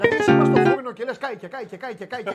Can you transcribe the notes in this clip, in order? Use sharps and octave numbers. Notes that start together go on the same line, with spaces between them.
A#4
A4
G#4
C#3 F3 A3 C#4 F4 G4
F#4 G#4
F4 G4